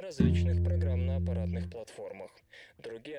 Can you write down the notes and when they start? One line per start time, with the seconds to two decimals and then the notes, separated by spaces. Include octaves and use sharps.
0.20 F2